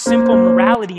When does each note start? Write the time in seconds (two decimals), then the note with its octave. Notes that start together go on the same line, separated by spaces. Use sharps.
0.06 A#3 C5
0.26 C5
0.32 A#3
0.47 C#5